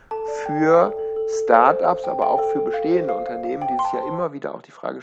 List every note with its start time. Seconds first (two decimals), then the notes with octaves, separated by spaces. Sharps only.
0.11 A4 A5
0.28 D5
0.46 G5
0.63 G5
0.81 A4
0.99 A4
1.16 A4
1.33 A4
1.51 C5
1.68 C5
1.86 C5
2.04 G5
2.22 A4 G5
2.39 A4
2.57 A4
2.74 F5
2.91 C5
3.09 F5
3.27 F5
3.44 F5
3.62 G5
3.79 G5 C6
3.85 A5
3.96 C5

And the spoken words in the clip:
für Startups, aber auch für bestehende Unternehmen, die sich ja immer wieder auch die Frage